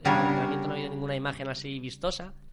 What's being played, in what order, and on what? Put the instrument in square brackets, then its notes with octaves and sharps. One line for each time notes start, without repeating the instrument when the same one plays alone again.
[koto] C#3 G3 B3 D4 A#4 C#5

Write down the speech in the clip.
en el entrenamiento no ha habido ninguna imagen así vistosa.